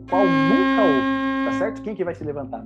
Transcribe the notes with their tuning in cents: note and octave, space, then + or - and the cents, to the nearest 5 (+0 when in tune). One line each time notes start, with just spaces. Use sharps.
C4 +45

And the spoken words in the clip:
qual nunca houve. Tá certo? Quem que vai se levantar?